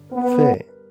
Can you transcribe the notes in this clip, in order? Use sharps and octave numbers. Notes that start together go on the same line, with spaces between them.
B3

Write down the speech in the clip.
C.